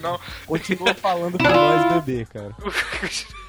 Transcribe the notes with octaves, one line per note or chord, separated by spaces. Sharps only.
D4 E4 F4 G#4